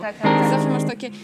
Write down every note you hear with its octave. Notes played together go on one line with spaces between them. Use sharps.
D#3 G#3 C4 D4 G4 A#4